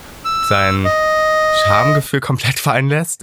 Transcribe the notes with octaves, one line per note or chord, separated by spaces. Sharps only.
E6
D#5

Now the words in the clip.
sein Schamgefühl komplett fallen lässt.